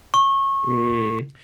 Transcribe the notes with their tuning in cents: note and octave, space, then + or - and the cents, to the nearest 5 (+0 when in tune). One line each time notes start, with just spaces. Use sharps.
C#6 -25